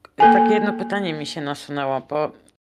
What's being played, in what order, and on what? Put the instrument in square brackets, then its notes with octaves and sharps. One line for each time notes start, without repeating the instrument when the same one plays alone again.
[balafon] A#3 A4 G#5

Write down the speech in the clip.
takie jedno pytanie mi się nasunęło, bo